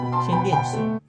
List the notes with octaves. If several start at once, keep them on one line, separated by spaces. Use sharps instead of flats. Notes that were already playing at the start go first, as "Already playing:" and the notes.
Already playing: B2 G5 B5
A5 C6
B3 G5 B5
G5 B5
A3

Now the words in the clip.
先练熟。